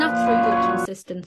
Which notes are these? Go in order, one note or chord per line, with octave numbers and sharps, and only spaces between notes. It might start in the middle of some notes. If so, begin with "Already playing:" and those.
Already playing: A#2 B4
F3
F#2 B4
F#3
C#5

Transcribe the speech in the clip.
that through your consistent